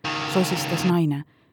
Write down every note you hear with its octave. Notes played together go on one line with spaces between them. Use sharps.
C#2 D#3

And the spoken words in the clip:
sosistas naine.